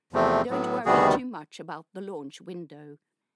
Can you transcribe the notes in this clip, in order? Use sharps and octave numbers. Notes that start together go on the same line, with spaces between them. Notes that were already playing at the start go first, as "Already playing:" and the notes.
E2 C3 F3 A3 C4
A2 F#3 B3
D2 C3 D#3 G3 B3 F#4 G#4